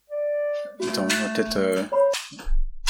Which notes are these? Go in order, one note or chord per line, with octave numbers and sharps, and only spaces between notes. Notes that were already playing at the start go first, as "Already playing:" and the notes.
D5
A3 F#4
F#6 A6 E7
C5 C#5 B5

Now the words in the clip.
Attends, on va peut-être.